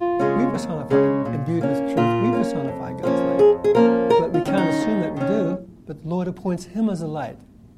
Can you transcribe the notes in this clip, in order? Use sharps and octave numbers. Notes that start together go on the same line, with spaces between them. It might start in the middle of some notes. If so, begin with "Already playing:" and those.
Already playing: F4
C#3 G#3 C#4
D#2
C#3 G#3 C#4
A#2
A#3 C#4
A#2 F4
A#3 C#4
F2
F3 A#3 C#4
F2 G#4
G#4
F3 A#3 C#4 A#4
D#2 A#4
F4
D#3 C#4
D#4
D#2
D#3 C#4